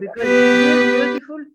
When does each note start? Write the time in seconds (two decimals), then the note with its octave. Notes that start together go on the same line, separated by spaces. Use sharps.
0.22 B3 G4 B4